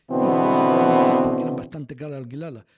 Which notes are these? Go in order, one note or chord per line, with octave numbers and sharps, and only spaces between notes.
B2 D3 E3 B3 C4